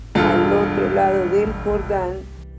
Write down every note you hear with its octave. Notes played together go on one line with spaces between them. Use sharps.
E1 G2 F4 A4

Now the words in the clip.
al otro lado del Jordán,